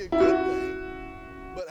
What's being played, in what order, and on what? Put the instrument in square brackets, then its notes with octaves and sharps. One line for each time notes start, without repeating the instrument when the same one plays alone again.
[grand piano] E4
F#4